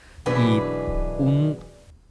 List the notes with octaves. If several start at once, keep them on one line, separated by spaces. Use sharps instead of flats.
F#2 B2 E3 D4 G#4 B4